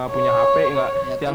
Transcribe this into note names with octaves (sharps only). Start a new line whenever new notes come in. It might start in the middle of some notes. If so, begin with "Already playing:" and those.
C#5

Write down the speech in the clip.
nggak punya HP nggak Ya, yang